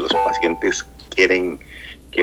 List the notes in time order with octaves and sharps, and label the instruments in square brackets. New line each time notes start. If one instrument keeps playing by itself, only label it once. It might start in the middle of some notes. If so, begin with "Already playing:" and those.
[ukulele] B4 G5 A5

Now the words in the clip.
los pacientes quieren que